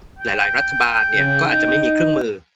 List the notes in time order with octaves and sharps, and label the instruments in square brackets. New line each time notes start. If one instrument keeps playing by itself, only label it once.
[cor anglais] G5
[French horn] C#3
D#4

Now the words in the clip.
หลาย ๆ รัฐบาลเนี่ยก็อาจจะไม่มีเครื่องมือ